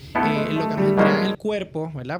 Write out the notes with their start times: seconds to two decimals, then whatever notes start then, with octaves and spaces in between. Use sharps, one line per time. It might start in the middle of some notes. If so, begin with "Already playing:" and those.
0.15 A3 B3 E4 A4
0.35 G#3
0.56 A3
0.77 G3
0.97 B2 G3 G#3 A#3 C#4 E4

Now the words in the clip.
eh, lo que nos entrega en el cuerpo, ¿verdad?